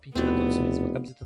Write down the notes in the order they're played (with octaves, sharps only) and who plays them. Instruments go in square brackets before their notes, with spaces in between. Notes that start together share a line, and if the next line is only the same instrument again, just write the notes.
[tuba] F1 [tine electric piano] D#2 E4 A6 [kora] B2 C4 [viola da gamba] B3